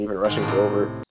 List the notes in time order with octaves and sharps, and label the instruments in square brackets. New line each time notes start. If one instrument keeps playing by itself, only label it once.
[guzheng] G#2
D#3
C#3
A2
C3